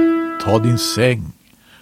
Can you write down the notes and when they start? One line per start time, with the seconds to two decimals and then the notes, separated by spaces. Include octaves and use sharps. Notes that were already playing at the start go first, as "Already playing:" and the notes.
Already playing: E4